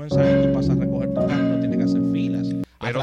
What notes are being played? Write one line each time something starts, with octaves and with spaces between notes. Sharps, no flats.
C#2 C#3 F#3 C#5
C#2 C#3 F#3
B2 F#3 A#3 C#4 D#5
B2 F#3 A#3 C#4